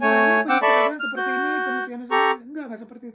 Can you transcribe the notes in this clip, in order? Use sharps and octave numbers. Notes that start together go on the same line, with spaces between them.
A3 C#5 G#5
C4 F#5 G5 D6 E6
A4 D5 E5 A5 B5 C#6
F6
F#4 G6
G4 A4 A#5 C#6